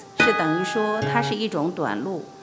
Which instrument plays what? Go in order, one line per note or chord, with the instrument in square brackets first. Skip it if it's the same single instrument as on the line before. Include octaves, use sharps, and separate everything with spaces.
[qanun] D#5 [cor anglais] G#5 [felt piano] F#6 B6
[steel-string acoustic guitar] C#3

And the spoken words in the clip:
是等于说它是一种短路，